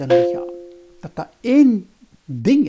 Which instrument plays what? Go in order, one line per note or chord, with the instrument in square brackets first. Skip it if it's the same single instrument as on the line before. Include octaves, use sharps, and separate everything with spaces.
[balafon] F4 C5 F5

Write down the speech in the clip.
en lichaam. Dat dat één ding